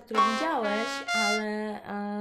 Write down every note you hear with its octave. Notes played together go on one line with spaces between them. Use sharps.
C3 C4 C#6
C#4
F5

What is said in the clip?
które widziałeś, ale,